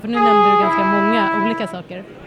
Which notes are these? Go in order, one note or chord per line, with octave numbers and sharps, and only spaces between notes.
G#4
E4